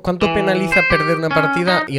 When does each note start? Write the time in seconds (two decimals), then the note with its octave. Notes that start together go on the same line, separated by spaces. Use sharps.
0.21 E3
0.72 C5
0.90 G4
1.31 C#4
1.67 D#4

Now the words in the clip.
¿cuánto penaliza perder una partida y